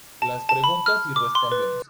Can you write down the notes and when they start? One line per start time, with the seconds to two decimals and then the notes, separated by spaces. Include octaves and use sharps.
0.22 A5
0.49 A5
0.64 B5
0.86 F6
1.16 D6
1.35 C6
1.52 B4